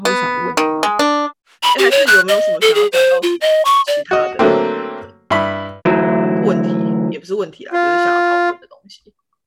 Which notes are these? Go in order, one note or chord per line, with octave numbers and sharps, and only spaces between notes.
B3
D#3
G#3
D4
B5
G4
C#5
F#6
D#5
A4
G#4
C5
F4
D#5
C#6
D5
F#4 D#5
D3 F#3 A3 A#3 C4
G2 E4 B5
D2 E3 F#3 E4
F4